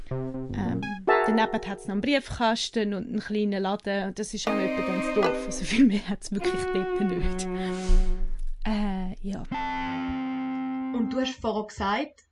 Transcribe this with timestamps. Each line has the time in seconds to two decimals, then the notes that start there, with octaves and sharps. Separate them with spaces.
0.11 C3
0.34 C3
0.49 G1
0.65 A#2
0.83 G#5
1.07 F#4 G#4 A#4 E5 A5 A#5
4.47 D#3 C4 D#4 C5 D5 D#5
5.23 G4 B4 A5
6.40 F#4
7.21 F#3
9.52 C4 A5